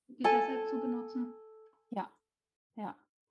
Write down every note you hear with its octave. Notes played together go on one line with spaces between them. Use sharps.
A4 G#5 A5